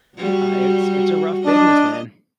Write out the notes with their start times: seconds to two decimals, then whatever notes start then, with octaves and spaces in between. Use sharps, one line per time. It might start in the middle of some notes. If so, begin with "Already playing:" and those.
0.15 F#3 G3 F#4
1.46 D4 D#5